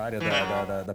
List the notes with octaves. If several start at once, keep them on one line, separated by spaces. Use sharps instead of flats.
E3
C#3
F#2